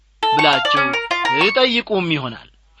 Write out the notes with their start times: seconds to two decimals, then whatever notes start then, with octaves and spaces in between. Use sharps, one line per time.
0.23 A4
0.39 C#6
0.53 F5
0.65 D5
0.77 C#4
0.93 A#4
1.11 F4
1.25 A#4
1.41 C#6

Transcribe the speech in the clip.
ብላችሁ ትጠይቁም ይሆናል።